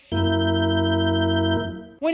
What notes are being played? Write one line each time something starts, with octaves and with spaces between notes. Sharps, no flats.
F#2 A#3 E4 G6